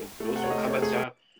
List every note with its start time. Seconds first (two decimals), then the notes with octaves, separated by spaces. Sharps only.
0.20 A3
0.35 C3 F#5
0.44 C#5
0.50 A3 D#5
0.67 C3 C#5
0.82 A3 G#4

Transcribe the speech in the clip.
Und nur so kann man es ja